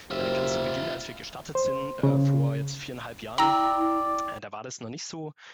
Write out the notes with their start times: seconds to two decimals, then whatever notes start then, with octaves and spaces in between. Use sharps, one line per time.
0.11 F#1 F4 G4 C5 E5
1.55 C5
2.03 C#3
3.38 E4 D5 G5 A#5 E6